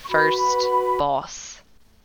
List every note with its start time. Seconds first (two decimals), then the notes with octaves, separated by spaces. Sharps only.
0.05 C#6
0.09 F#4 B4 B5